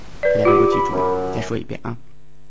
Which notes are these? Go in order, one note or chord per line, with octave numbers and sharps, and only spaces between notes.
B4 D5
F4 G4 F#5 B5 D6
B5
F#2